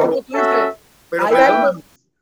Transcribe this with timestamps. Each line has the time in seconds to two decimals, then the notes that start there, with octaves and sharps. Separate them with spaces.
0.33 C#4 F#4 A4 E5
1.29 E4 B4 E5 G5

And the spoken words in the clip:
como tú dices, pero hay algo...